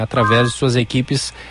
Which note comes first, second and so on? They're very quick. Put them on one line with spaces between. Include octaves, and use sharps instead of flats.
D#6 C6 G6 D6 G#6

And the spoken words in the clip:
Através de suas equipes